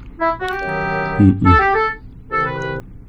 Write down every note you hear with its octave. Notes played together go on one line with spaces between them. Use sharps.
E4
F#4
G4
F#2 D#3 F#3 B3
A4
G4
A4
C2 C3 D#3 A4
B4
B4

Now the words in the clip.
Mm-mm.